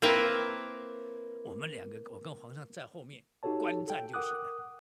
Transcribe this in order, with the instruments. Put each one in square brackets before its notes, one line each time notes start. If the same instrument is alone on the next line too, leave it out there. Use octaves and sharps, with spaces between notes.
[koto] A#3 C4 E4 A#4 B4
[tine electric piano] D#4 F#4 G4 A4 C#5 A5
A4 G5
A#4 F#5 D6 D#6 F#6